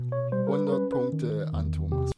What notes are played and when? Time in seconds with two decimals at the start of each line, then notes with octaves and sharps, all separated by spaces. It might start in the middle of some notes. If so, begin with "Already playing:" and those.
Already playing: B2
0.12 C#5
0.32 G3 C5
0.47 A#4
0.52 B4
0.67 A#4
0.72 C#4 B4
0.93 B4
1.12 D#3
1.53 E2
1.92 C3 G4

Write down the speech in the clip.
100 Punkte an Thomas.